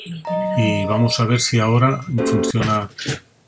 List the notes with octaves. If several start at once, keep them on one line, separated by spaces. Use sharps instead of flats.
D#5 A#5
C7
A#3 C#4 F#4 G4 A4 C5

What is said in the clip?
y vamos a ver si ahora funciona